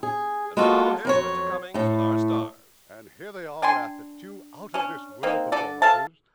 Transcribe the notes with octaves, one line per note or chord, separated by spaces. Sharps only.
G#4
G#3 A#3 F4 F#4 A4
F2 F#3 C#5
A2 A3
D4 G5 G#5 C6
C#4 D4
A#3 C4 D#4
D3 A4 D5
A4 E5 F5 A5